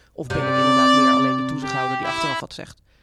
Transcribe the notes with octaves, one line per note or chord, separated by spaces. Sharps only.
C3 D5
G4
E4